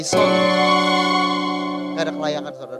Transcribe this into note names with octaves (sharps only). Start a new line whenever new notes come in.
F#3 D4 F#5 C6 C#6